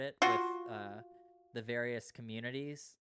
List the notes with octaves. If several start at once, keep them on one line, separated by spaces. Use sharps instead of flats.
F4 F#4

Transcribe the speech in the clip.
it with uh, the various communities.